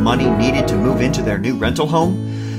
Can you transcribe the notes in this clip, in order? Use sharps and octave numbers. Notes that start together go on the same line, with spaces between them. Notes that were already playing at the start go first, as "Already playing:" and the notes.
Already playing: F#2 B4
G#4
E4
F#1 F#4
E4
D#3 D#4
D#3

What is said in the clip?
money needed to move into their new rental home?